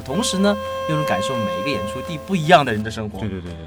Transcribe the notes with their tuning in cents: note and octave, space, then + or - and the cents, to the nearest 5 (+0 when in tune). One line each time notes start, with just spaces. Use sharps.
C5 +30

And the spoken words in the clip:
同时呢，又能感受每一个演出地不一样的人的生活，对对对